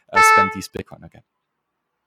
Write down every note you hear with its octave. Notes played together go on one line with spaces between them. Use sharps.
A4